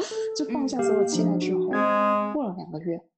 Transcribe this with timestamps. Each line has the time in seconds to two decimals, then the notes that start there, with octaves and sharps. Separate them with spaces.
0.11 A4
0.79 A#3 G4 F5
1.12 F3 D4 D#4
1.42 F#4
1.71 G#3 C4 G#6